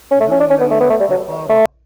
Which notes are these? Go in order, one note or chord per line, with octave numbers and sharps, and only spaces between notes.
C#4
A3
C#4
D4
C#4
B3
A3
B3
A3
G3
F#3
A3